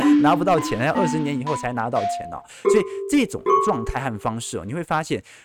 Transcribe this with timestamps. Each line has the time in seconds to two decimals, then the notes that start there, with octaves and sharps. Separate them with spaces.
0.02 D4
0.58 D#4
0.95 B3
1.47 B5
1.96 F5
2.65 F#4 G4 A4
3.46 F#4 G4 A4 C#6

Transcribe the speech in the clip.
拿不到钱，要二十年以后才拿到钱哦。所以这种状态和方式哦，你会发现